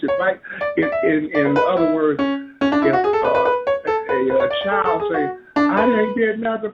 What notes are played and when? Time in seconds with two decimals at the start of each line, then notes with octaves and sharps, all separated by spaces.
0.08 C#5
0.61 D5
0.82 D5
0.92 E5
1.35 D5
1.45 B4
1.56 B4
1.77 E4
2.19 C#4
2.61 C#4
2.72 D4
2.82 E4
2.93 F#4
3.04 G#4
3.13 A4
3.24 B4
3.35 B4
3.45 B4
3.67 C#5
3.87 A4
4.09 B4
4.30 B4
4.40 C#5
4.50 D5
4.61 D5
4.71 A4
4.86 A4
5.00 G#4
5.14 F#4
5.56 D4
5.77 B4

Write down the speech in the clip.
it right in in, in other words, if uh, a, a child say, I didn't get nothing